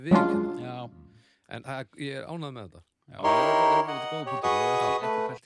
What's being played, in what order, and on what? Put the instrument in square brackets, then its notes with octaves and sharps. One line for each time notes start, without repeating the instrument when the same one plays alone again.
[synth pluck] F#3 G#3 C#4 D4 F4
[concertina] D#4 E4 G4 A#4 C#5 C6
D#5 F#5
G4 C#5
F#4 G#4 B4 D#5 C#6 D#6
A3 B4